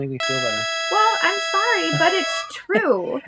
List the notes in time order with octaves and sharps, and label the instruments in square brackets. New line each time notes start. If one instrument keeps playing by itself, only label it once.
[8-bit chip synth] E5 G#6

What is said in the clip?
make me feel better. Well, I'm sorry, but it's true.